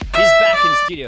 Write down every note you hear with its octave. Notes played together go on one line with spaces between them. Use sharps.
E5
D5